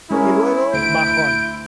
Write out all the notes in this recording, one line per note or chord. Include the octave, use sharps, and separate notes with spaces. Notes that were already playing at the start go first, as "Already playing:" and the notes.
G#3 C#4 E4 A#4
D2 G6 D7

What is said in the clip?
y luego bajón.